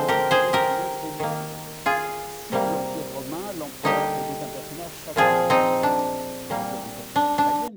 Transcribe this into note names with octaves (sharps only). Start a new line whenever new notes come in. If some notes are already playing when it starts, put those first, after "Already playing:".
Already playing: D3 F3 G#3 C4 C5
G4 A#4
G#4 C5
G4 A#4
D#3 A#3
F4 G#4
C3 G3 A#3
D3 G3 A#3 D#4 G4
A#2 F3 C4 F4 G#4
C4 D#4
D4
A#2 G3 A#3
D4
D4